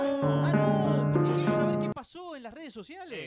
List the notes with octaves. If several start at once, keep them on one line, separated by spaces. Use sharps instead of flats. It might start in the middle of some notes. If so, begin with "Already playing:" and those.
Already playing: C#4
D3
G#3
D3
F3
G#3